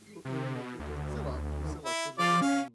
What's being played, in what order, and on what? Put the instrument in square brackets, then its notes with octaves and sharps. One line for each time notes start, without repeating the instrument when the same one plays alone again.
[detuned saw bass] C3
B2
D2
[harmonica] E4
[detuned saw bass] F3 [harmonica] F4 D5
[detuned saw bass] C#4 [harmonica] F5